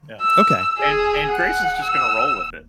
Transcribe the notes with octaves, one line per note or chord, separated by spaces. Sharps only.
E6
G#4
F#5
E6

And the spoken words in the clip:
Yeah. Okay, And and Grayson's just gonna roll with it.